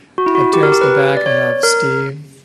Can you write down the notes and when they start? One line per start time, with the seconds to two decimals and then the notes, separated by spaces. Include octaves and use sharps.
0.18 F#4
0.26 E4
0.35 F#4
0.53 G4
0.63 A#4
0.72 G4
0.81 B4
1.17 D5
1.26 C#5
1.63 A#4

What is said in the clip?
I have two hands in the back. I have Steve